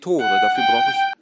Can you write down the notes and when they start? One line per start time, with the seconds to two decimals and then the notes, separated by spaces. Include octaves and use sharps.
0.20 F#5
0.57 G5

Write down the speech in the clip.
Tore, dafür brauche ich